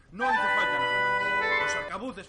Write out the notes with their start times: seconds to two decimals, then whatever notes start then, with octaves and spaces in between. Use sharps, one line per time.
0.22 G5
0.29 A5
0.36 D4 B4 B5
0.64 B2
0.78 B4 B5
0.92 G3
1.19 E2 B4 B5
1.40 A4 A5
1.47 D4 C6
1.61 B4 B5